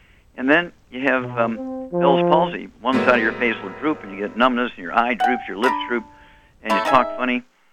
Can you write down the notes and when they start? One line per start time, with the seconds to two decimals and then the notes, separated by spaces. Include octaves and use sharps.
1.21 B2
1.56 C4
1.91 F3
2.93 A2 F#3 G#3 A#3 B3
5.20 F#5 G5
5.64 D4 A#5 B5
6.70 A3 E4 C#5
6.85 D#4 G#4 E5 G#5